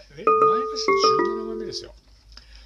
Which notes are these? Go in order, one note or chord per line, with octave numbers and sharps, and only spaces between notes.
A4
A4
G4
A4
F4